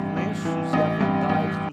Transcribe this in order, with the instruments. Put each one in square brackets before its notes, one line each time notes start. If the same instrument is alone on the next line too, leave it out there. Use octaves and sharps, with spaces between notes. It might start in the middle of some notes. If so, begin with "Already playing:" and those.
Already playing: [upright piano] A1 G2 E3
A1
E3
A1 D#5
G2
A1